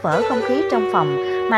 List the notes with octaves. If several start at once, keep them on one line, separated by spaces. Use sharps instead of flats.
B4
A4
B4
G4
F#4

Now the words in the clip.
vỡ không khí trong phòng, mà